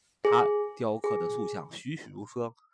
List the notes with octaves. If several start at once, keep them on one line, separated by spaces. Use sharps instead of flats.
G#4
G#4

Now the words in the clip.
他雕刻的塑像栩栩如生。